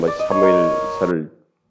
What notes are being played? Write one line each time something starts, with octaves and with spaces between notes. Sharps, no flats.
D5
D#5
C#5
A#4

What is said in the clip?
뭐 사무엘서를